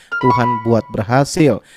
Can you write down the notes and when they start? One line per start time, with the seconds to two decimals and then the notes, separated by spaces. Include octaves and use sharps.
0.12 F6
0.21 B5
0.30 C#6
0.40 B5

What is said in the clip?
Tuhan buat berhasil